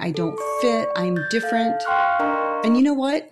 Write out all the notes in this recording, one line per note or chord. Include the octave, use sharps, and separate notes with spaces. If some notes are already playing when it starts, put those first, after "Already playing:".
A4
D5 C#6
G6 A6
A4 F5
F5 G5 C6 C#6 F6 F#6
D4 A#4 D#5 A#5 C#6